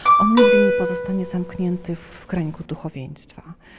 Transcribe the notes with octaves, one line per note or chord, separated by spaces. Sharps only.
D6
B4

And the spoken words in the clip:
On nigdy nie pozostanie zamknięty w kręgu duchowieństwa.